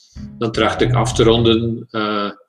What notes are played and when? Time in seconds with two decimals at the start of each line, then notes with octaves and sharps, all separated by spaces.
0.16 C#3 G#3
0.54 F#2 D#3
0.77 E1 B2
1.08 E1 C2
1.36 F#2 A3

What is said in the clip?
dan tracht ik af te ronden uh,